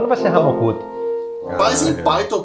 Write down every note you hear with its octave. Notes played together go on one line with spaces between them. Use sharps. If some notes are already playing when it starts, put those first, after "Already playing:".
Already playing: A#4
C3 F3 A3 C4
F2 D3 F3 C5